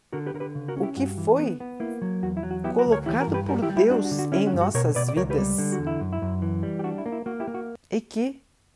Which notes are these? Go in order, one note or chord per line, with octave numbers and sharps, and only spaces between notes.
D3 F#4 A#4
G4 B4
D3 A#4
G4 B4
C#3
F#4 A#4
C#4
E4 G4
G2 F#4
E3
B3
B3
A#3 E4
F#3
E2 F#4
E4
F#3
F#4
B3 E4 G4
F#4 A#4
D2
A#4 C#5
E3 E4 G4
F#4 A#4
G2
G4 B4
G3 F#4 A#4
E4 G4
G3
E4 G4
D4 F#4
F#4
D3
F#4
C#4 E4
F#4
G2
F#4
B2 A#4 C#5
B2 B4 D5
D5
C#2 A#4 C#5
G4 B4
G3
D3
F#4
E2
E4
F#2
E4
F#2
E3
G3
G4
D4 F#4
E4
A#3
E4
A#3 F#4
E4 G4
A#3
F#4